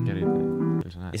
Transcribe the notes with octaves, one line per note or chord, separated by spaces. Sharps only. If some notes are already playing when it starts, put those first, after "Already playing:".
Already playing: E3
G3 B3
E3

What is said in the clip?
-hmm. kerida ja küll sa ja näed.